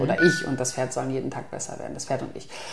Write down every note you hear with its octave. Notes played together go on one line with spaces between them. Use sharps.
F#6 A6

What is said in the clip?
oder ich und das Pferd sollen jeden Tag besser werden, das Pferd und ich.